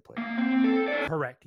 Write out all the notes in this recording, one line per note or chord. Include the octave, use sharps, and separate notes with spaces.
A#3
C4
A4
C#4 D5